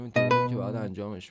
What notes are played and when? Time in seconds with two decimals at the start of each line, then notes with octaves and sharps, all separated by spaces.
0.16 B2 D#5
0.31 B4